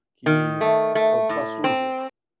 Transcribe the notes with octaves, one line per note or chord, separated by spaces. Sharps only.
D#3
A3
A3
A2
C4